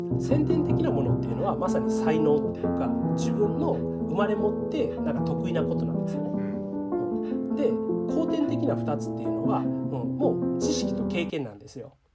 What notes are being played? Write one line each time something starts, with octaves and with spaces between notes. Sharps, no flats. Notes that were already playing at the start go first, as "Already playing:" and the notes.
Already playing: F3
C2
C2
F3
C2
A#2
C2
A3
A3
A3
A3
A3
C4
F2
F2
A#3
E3
A#3
E3
E2
E2
A3
A3
E2
E2
E2
A#3
E3
A#3
E2
E3
G3
D4
G3
G3
D4
F4
A3
C4
A3
A3
F3
C4
E4
A#2
A#2
A3
E4
E4
C3
C4
C3
C3
F3
C4
E2
G3
G3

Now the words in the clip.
先天的なものっていうのはまさに才能っていうか自分の生まれ持ってなんか得意なことなんですよね。うん。うん、で後天的な2つっていうのは、うん、もう知識と経験なんですよ。